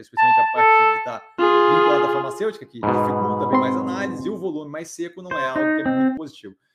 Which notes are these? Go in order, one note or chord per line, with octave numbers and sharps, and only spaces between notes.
A5
A4
F4 G#4
G#2 B2 B5
C4 C6
C5
D#4
C4